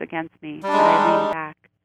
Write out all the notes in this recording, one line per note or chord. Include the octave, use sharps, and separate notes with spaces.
G3 G#3 D4 D#4